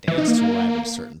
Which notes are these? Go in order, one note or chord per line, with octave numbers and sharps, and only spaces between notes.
E3
D#4
A#3